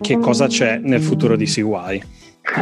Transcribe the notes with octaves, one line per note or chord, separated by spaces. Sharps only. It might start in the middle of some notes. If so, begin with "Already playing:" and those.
G#3
A#3
G#3
D#3
G3
G#3